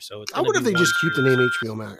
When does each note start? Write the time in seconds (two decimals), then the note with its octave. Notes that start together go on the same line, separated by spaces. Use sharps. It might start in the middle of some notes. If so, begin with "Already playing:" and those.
0.75 F6
0.85 G6
0.96 F6
1.07 G6
1.17 F6
1.28 G6
1.38 F6